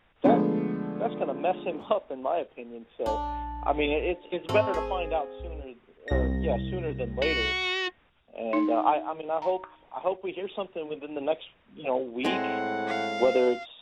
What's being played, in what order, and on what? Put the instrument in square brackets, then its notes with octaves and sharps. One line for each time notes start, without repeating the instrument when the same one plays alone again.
[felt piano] D3 F3 G#3 A3 B3 D4
[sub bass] A#1 [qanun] D4
[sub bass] G#2 [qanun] A3 C4
[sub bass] G#1 [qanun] G#4
[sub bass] B1
[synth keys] C2 A#6
[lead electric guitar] F#4
[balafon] D#4
A#5
[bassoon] A2 [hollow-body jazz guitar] G#3 C4 [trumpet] F#5
[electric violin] F5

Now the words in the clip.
that that's going to mess him up, in my opinion. So, I mean, it's it's better to find out sooner, uh, yeah, sooner than later. And uh, I, I mean, I hope I hope we hear something within the next you know week, whether it's